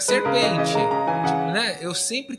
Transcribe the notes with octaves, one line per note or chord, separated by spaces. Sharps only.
G#3 B4
C#3 A#4
E3 D#5
C#3 D#5
G#3 A#5
C#3 A#5
E3 G#5
C#3 F#5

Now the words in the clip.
serpente. Tipo, né? Eu sempre